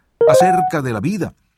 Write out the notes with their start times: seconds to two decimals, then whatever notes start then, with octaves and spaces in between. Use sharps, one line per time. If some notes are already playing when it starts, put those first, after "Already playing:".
0.21 A#4
0.27 D#5
0.34 C5
0.40 F#5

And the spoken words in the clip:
acerca de la vida,